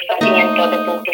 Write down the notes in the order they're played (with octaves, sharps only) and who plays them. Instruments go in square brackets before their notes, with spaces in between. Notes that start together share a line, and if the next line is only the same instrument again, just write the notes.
[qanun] A3 A#5 [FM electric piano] A#3 [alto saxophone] D#4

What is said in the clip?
wtargnięto do punktu